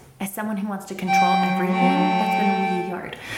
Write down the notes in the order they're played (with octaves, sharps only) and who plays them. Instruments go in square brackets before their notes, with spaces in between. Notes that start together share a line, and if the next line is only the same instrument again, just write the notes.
[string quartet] F#3 [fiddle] G5
[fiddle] A3 G5